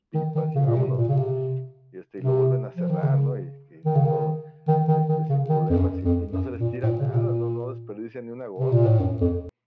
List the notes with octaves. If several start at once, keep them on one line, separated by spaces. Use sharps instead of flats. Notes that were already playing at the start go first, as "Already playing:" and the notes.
D#3
D#3
C#3
A#2
C3
A#2
C#3
C3
C3
F3
D#3
C#3
D#3
C#3
D#3
D#3
D#3
D#3
C#3
D#3
F2
F#2
F2
F#2
A#2
A2
A#2
C#3
C3
A#2
C3
A#2
A2
F#2
F2